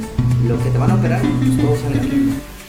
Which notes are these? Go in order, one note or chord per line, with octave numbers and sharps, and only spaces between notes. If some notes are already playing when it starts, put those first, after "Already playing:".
Already playing: A3
B2
B2
B2 G#3
A#3
B2 D4
C4
A#2 D4
A#2 C#4
C4
C#4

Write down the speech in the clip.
lo que te van a operar, bueno, pues todo salga bien, ¿no?